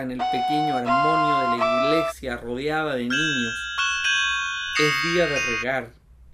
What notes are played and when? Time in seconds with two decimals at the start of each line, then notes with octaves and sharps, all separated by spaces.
0.19 F#5
0.85 F5 C6
1.58 E5 D6
3.10 F6 G6 G#6 E7 F#7
3.78 C#6 F6 F#6 E7 G7
4.04 G6 G#6 D#7 F#7
4.75 D#6 A#6 C7 C#7 E7 F7
5.36 D#7 F7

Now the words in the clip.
en el pequeño armonio de la iglesia rodeada de niños. Es día de regar